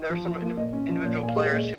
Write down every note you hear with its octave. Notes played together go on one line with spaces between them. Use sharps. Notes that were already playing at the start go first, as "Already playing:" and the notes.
F3
F3
A#3
A#2 D#5
C#4
F3
A#2 C#5
A#2 G#5
F5
G#3
C#5
A#2 D#5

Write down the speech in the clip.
There are some in, individual players who